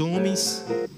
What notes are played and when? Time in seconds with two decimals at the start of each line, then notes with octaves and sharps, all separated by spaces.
0.12 F2 F#3 A3 D#4 G4 C#5
0.44 F#3 A3 C4 G4
0.65 F3 F#3 G#3 C4 F4 A#4